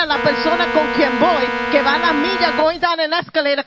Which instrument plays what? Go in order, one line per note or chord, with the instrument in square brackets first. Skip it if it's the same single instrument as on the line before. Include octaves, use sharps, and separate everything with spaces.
[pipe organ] A#3 B3